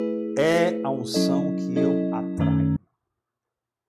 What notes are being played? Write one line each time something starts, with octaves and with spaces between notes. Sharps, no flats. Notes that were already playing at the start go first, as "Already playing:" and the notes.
Already playing: A3 E4 G#4 B4
A3 E4 G#4 B4
F#3 C#4 E4 A4 D#5
F#3 C#4 E4 A4 D#5
F#2 D#3 A3 C#4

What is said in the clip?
é a unção que eu atraio.